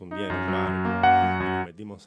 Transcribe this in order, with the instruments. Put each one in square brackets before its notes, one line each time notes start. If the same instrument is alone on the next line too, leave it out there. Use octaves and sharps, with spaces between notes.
[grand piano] D#4
F#2
F#3
F#2
A#3
[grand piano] F#2 [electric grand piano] F#5
[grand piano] F#3
F#2